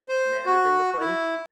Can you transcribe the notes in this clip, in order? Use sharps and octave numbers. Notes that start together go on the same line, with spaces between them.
C5
F#4
E4